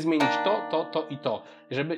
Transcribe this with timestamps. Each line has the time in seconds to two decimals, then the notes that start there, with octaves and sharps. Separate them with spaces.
0.20 D#3 A#3 D4